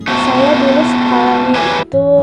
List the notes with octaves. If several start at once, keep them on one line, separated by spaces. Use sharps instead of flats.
A3 B3 F4 F#4 C5
E2 G4 B4 C#5 G#5